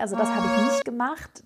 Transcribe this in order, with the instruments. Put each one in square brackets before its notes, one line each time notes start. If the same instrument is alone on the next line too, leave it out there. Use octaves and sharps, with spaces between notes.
[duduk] A#3 [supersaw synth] C#5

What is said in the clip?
Also das habe ich nicht gemacht.